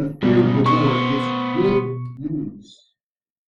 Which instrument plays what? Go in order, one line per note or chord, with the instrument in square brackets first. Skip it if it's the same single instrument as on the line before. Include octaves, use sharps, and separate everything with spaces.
[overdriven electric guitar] G#2 D#3 [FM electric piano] B2 [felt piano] G3
[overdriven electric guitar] B3 C5 [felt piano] C#6